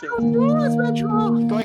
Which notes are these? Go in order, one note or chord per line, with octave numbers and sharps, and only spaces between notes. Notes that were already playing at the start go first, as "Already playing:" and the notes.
D#3 A#3
A#3